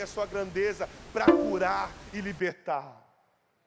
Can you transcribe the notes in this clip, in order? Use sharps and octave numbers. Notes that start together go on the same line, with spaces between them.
D4 E4 F4 C5 D5